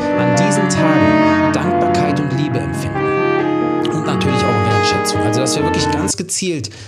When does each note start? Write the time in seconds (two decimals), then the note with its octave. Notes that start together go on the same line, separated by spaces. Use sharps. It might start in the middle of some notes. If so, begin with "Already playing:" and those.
Already playing: G2 D#3 B3 D4
0.12 F#3
0.34 C#3
0.55 F#3
0.77 D4 D#4
0.99 A3
1.21 F#2
1.43 D3
1.64 B3 F4
1.86 F#3
2.08 C#3
2.29 E3
2.51 C#3
2.73 G#3
2.95 G#2 G4
3.17 F3
3.39 D#4 G#4
3.60 A#3
3.82 A2 G#4
4.04 F#3
4.25 D4 G#4
4.48 A#3
4.69 D#3 G#4
4.91 G3
5.12 D#4 G#4
5.34 A#3
5.56 F2 A4
5.78 D3